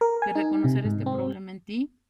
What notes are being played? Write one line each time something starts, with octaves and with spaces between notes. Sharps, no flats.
A#4
G#5
D#4
C3
G#2
C4